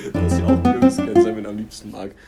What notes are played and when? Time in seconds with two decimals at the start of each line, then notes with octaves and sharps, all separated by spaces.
0.14 F2 E3 D4
0.31 C4
0.48 C4
0.65 B3
0.82 C4
0.98 D4
1.15 F4